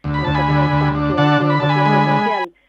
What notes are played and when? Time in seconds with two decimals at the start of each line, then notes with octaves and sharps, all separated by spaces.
0.04 D2
0.14 B5
0.24 D2 A5
0.34 G#5 B5
0.49 D3
0.72 D2
0.95 D4
1.18 D3 F#5 A5
1.41 D3
1.50 B5
1.60 D3 A5
1.69 G#5 B5
1.86 G#3
2.08 G#3